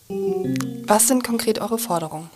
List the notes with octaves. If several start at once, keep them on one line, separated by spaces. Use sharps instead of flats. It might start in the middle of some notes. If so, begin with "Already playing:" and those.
G3 G4
G4
F#3 F#4
C3 C4
A#3
A#3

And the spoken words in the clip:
Was sind konkret eure Forderungen?